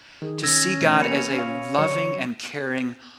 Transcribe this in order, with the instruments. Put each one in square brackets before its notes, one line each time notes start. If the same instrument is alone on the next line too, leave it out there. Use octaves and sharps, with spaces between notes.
[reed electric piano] D#3 [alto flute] G#4
[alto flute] C#4 [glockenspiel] E6 G#6 A#6
[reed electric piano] B2 E3 A3 [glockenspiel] D#7
[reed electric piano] A#3 B3 G4 [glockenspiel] B5 C#7 F7
[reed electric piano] C#5 F5
[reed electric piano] D3 F#3 C#6 [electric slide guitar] C#5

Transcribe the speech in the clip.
to see God as a loving and caring